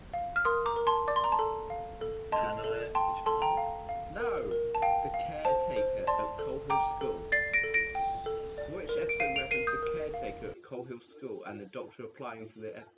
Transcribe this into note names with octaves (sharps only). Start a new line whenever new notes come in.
F5
F6
A#4 C6 D#6
A#5 D6
A#4
A5 C6
D5 D6
C6
A#5
A5 C6
A4
F5
A4
D#5 A5 C6
A4
G5 A5 C6
A4 A5 C6
G5 A#5
F5
F5
A#4
A#4
A5
F5 G5
F5
C5 A5
C5
D5 A5 C6
A4
G5 A#5 D6
A4
D5 A6 C7
A#6 D7
A4
A#6 D7
G5
A4
D5
A#4
D7
F5 C7 D#7
D7 F7
A#4 C7 D#7
D#6 G6
A#4
F5